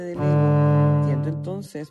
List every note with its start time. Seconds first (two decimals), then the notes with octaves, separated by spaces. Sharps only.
0.16 G#2 D3